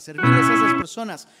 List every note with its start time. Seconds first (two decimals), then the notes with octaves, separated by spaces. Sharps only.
0.18 F#4
0.23 B2 C#4 E4